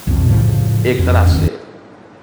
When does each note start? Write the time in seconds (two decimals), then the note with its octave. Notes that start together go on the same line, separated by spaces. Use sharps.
0.07 B1 F2 B2
0.28 A2 C#3 F3
0.99 F2
1.26 F1 D#2 C#4